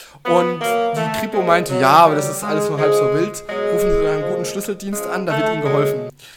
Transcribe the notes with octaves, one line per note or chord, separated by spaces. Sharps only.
B3
B2 F#3 A#3
A3
A#2 F3 G#3
F#3
A2 F#3 G3
G#3
C#3 F3 G#3
B2 F#3 G#3
A#2 F3
C#3 F3 G#3
A3
A#2 F#3 G#3